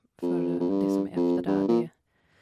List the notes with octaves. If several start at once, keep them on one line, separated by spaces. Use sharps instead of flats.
F2
F2
G2
F2
G2
A#2